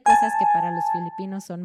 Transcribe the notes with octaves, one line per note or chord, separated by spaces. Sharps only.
G#5 A5